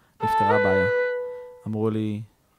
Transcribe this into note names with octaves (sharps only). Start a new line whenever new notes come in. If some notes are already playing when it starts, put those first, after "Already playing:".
A4
B4